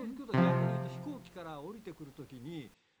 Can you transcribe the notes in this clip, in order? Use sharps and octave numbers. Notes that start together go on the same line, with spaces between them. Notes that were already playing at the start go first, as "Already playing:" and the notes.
C3 F3